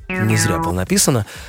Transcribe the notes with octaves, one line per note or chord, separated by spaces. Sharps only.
F#3
E3